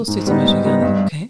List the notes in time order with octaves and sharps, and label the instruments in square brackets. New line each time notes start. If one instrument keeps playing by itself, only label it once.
[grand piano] G#2
G3 B3 D#4
G#2
G3 B3 D#4
G2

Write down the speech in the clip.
wusste ich zum Beispiel gar nicht. Okay.